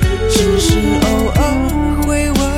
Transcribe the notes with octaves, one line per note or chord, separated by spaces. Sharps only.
G4
A4
G4
E4
D4
D4
C4
D4
C4
D4
D4